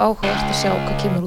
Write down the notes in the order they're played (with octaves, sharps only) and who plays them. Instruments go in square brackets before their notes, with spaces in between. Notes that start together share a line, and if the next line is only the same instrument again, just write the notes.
[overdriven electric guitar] C#2